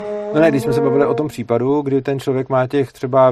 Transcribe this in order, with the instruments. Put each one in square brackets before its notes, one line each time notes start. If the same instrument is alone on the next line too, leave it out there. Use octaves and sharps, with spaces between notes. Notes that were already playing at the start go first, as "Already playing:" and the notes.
Already playing: [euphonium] G#3
A3
A#3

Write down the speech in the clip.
No ne, když jsme se bavili o tom případu, kdy ten člověk má těch třeba